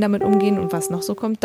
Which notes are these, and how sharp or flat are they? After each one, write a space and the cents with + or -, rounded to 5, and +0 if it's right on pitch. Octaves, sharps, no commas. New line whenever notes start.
G4 -15